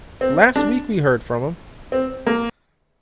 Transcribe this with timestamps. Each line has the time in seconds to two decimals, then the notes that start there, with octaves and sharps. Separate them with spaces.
0.21 C4
0.56 D4
1.92 C4
2.27 A#3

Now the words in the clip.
last week we heard from him.